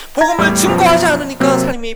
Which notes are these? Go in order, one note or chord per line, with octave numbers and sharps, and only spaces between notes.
A#5 G#6
E2 A2 G3
F#2 B2 F3
C3 F#3 A#3 C4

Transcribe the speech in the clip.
복음을 증거하지 않으니까 삶이